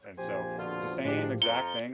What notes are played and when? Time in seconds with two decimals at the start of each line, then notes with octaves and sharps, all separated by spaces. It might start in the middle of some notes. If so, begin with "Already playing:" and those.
0.18 A#1 F2 F3 G4 C5 G#5
0.59 B2 D3 F4
1.05 A2 G#3 D4 G4
1.42 F2 F3 A#5 C#7 G7